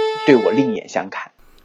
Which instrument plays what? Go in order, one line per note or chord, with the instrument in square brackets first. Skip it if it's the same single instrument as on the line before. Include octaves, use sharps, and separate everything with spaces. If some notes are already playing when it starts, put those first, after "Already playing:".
Already playing: [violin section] A4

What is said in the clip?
对我另眼相看。